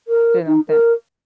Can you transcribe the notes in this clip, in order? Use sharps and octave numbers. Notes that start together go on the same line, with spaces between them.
A#4
D#4
A#4